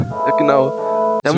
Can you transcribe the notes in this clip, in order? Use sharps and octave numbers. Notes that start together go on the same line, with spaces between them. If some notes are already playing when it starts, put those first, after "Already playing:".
Already playing: F4
A2 E3 G#3
A2 E3 G#3 D4
B4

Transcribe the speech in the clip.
Ja, genau. Er So.